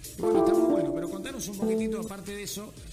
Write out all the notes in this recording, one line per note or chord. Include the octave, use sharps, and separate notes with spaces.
F4 A4
E4 G4
F4
E4
D4
A3